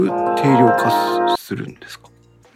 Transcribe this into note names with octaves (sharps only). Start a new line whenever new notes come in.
A#2 F3 G#3
C4
A#3
C4
F4
D#4
F4